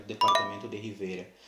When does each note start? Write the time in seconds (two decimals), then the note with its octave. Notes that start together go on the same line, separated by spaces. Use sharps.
0.21 B5
0.28 D6
0.35 E5